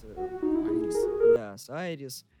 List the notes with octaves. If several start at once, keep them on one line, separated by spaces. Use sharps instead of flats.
F#4
F#4
D#4
E4
G#4
G#4
A#4
F#4
G#4
A#4